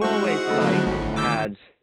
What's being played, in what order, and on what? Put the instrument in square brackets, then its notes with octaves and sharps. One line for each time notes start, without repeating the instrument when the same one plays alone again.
[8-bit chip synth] G#3 C#6 [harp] C#4 E4 C5 [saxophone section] F#4
[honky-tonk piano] D#4 [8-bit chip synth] G#4 F#5
[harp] D2 A4 D#5 [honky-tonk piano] D#3 B5
[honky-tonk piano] B2 F3 [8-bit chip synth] D3 F#3 G#3
[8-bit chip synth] G#1 [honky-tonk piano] A2 C#4
[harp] D#3 [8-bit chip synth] D6 E6 G6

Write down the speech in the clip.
always like had